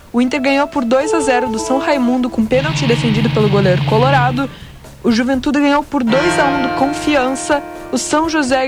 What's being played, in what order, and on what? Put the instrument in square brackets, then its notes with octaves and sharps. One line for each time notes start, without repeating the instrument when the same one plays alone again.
[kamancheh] E5
A4
E4
[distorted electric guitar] C#2 D#3
[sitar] D#3 F3 A3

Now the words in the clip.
O Inter ganhou por 2 a 0 do São Raimundo com pênalti defendido pelo goleiro Colorado. O Juventude ganhou por 2 a 1 do Confiança. O São José